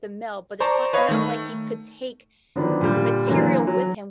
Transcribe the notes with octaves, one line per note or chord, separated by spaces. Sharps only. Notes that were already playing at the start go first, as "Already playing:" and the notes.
C5 D5 A5 A#5 C#6
B4 C#5 D#5 F5 B5
D#3 A3
D3 D#3 F3 F#3 B3 D4
A#2 D3 G3 G6
D3 E3 F#3 A#3 C4
F#3